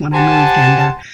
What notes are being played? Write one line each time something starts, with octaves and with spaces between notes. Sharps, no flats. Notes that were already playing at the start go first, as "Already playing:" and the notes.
G4 C5 F#5 G#5 A5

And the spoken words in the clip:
when I moved, and uh,